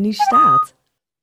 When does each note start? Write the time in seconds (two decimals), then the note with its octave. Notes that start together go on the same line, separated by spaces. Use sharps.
0.20 G#5
0.26 G5
0.33 D#6